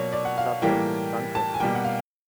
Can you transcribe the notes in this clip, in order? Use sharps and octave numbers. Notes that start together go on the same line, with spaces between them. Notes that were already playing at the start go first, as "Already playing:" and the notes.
Already playing: B2 F#3 A#3 C#5 D5
D5
F#5
F5
A2 E3 G3 A#3 G5
A5
G#5
B2 G3 A#3 G5
F#5
F5